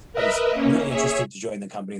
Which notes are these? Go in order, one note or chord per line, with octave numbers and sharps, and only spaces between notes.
A#4 B4 D#5 E5
A#3 C#4
G#4 C#5 E5